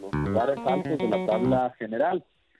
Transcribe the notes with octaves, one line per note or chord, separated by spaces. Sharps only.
D2
G2
G#4
A#3
F#3
C#3
F#3
F#3
F#3
C2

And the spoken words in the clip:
lugares altos de la tabla general.